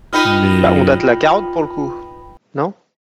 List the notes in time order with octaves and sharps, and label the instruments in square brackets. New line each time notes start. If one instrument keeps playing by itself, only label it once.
[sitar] B3 D#4 B4 [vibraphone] F4 G5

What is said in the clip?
Mais Bah, on date la carotte pour le coup. Non?